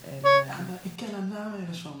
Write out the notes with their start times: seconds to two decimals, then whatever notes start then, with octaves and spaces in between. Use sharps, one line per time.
0.24 C#5